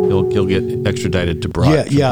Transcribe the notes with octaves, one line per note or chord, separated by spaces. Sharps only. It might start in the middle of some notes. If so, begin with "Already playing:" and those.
Already playing: F#3 F#4 G#4
C#3
A#3
C#3